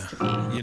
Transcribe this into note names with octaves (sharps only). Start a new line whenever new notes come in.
A#1 G#2 D#3 D6 E6